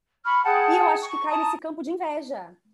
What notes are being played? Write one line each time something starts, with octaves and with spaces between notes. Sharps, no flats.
B5 C#6 F6
G#4 F#5 G5 A5
C#6
A5 A#5 D#6